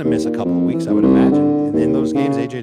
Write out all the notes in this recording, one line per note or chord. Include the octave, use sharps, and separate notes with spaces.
D#2
A#2
F2
E3
G#2
C2
D3
D#2
C#3